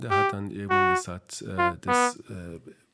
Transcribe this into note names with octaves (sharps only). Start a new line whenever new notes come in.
G4
F#4
F4
B3